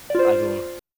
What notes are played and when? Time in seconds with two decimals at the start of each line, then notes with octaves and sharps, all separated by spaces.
0.10 D5
0.15 F4
0.19 C5